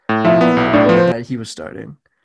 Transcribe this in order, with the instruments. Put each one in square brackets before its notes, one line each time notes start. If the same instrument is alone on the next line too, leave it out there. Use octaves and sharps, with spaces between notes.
[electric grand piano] A2
[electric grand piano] F3 [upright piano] E4 E5
[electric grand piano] B3
B1
[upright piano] E5
[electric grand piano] A2 [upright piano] D4 D5
[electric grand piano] F3 [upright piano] B3 B4
[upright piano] C5